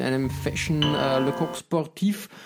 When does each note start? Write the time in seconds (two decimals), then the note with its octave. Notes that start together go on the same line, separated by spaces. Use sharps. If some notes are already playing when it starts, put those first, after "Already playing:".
0.24 C2 F2 C#3 A#5
0.82 C3 F3 A#3 B5 G#6 F#7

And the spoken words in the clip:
einem Fashion äh, Le Coq Sportif